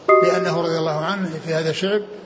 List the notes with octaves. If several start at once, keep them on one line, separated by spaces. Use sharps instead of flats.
F#4 G4 D#5 D#6 C7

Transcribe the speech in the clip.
لأنه رضي الله عنه في هذا الشعب